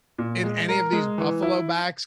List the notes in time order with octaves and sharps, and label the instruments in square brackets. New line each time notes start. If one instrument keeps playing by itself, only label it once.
[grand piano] A#2
G#3
A#4
G#3
E3
E4